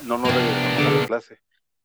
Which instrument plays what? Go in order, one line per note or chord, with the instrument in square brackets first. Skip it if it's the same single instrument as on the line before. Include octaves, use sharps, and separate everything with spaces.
[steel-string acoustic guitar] C3 B3 [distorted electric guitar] A#3 D4
[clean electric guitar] D3 [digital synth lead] G#4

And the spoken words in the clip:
no nos regresamos a la clase,